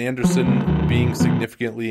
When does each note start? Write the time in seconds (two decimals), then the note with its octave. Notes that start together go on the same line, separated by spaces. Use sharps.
0.24 F3 F#3
0.46 C#3 G3 A#3
0.67 D2 D#3 F#3
0.88 F#2 B2 D#3
1.20 A2 D3 F3 B3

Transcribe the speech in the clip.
Anderson being significantly